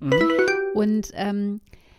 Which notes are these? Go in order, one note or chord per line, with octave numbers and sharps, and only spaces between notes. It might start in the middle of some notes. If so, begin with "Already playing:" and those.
B4
E4
B4
F#4
G4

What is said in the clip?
Mhm. Und ähm,